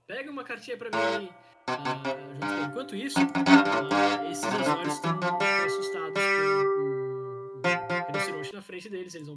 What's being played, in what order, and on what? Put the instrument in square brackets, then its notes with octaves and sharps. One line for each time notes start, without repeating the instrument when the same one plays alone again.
[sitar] A2
B2
B2
C3
G2
F2
F2
F2
G2
G2
A2
G2
A2
B2
C3
D3
D3
E3
F3
G3
G3
F3
F3
G3